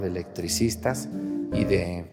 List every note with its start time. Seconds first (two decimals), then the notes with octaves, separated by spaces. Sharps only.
0.47 E2 A3
0.88 A3 D4
1.12 F#3 G3 A#3 D4
1.30 F4
1.52 B1 F#2 C5 D5 D#5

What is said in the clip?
de electricistas y de